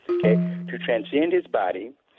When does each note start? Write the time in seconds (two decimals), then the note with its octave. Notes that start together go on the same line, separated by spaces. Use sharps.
0.09 F4
0.23 F3